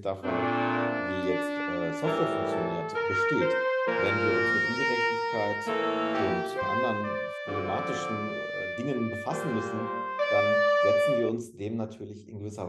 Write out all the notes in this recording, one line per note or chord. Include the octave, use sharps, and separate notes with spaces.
A#2 A3 C4 D4
A2 E3 G3 A#4
A4
A#4
C5
A#2 F3 A#3 A#4
A2 E3 A#3 A4
G4
C5
D5
D3 F3 C4
A#2 G3 A#3 C5
C5
D5